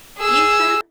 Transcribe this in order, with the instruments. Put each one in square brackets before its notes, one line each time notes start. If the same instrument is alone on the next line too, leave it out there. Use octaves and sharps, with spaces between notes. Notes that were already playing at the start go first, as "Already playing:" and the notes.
[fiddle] G#4 E6